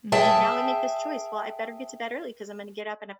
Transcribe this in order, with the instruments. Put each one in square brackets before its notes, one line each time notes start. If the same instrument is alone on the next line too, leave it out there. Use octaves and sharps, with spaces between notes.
[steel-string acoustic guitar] G#4 E5 G5 A5